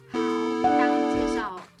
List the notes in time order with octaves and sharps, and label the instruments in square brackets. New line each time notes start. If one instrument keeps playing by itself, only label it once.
[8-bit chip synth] B3 E4 A4
[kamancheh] D4 [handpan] F#5